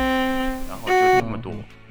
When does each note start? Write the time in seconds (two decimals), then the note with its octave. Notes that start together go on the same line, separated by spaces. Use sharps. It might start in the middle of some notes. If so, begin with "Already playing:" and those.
Already playing: C4
0.87 F#4